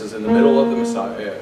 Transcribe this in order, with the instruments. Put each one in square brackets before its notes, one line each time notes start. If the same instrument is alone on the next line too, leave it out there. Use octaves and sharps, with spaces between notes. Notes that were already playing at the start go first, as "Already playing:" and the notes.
[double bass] A#3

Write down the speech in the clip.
is in the middle of the Messiah.